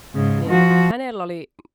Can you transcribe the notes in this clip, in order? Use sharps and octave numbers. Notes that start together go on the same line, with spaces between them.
G#2 C#3
F3 F#4